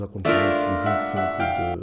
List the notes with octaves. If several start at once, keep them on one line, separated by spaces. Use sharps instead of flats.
A3 D4 F4 A#4 D5 E5
E5 F#5
E5 F#5
F5 G5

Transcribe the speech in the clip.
acontecimentos de 25 de